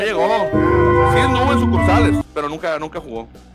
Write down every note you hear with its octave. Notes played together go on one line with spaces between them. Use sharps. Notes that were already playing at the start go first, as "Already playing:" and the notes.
G4 D#5
D#2 G#2 C3 D#3 F4 B4 C6
G5
F2 A#3
G1 D4 E5 B5 C#6